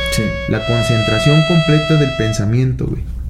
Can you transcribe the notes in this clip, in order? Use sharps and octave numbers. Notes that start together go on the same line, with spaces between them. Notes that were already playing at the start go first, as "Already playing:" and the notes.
Already playing: C#5
E5